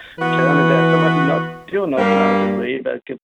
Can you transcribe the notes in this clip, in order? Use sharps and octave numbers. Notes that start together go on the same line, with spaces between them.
E3 B3 F#4 B4
G2 G3 A#3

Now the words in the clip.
Pladerne der, så var det nok, det var nok Lana Del Rey,